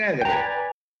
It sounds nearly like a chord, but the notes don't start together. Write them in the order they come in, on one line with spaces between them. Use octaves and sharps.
G5 A#5 B4 G#5 D5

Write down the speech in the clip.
نداره.